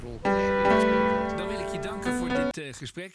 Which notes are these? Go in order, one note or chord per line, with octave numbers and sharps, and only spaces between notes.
G3 B4
G3
A3
B3
B3
C#4